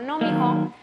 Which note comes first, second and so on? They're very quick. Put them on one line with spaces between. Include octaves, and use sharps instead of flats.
A#3 F#3 D#3